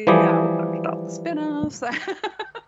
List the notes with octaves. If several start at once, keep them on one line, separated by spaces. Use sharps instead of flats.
E3 F3 G3 G4 G#4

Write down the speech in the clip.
I watched all the spin-offs.